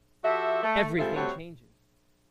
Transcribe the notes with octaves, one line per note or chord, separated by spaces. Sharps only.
F3 F#4 G4 A4 E5
A3
G3 G#3 C4 F4 A4 E5
G3 A3 C4 F#4 C#5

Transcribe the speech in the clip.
everything changes.